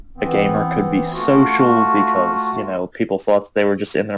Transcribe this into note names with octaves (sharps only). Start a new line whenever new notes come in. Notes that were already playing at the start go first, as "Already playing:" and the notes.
E3 B3 C4
A3 F4 F#4